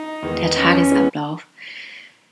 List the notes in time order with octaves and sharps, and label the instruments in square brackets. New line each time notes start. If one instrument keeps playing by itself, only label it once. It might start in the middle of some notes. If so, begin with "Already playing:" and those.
Already playing: [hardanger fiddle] D#4
[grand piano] E2 D#3 G#3
[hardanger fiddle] C#4
[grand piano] E3 G#3 B3